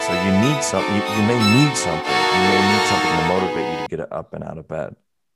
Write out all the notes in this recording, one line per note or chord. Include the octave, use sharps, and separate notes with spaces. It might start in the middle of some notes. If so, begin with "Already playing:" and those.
Already playing: B3 E4 A4
E6
D#6
C4 D#4 F#4 A4 D6
D#6
E6
A#3 D#4 F#4 A4
F6
B3 D#4 G#4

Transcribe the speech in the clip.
So you need something. You, you, may need something. You may need something to motivate you to get up and out of bed,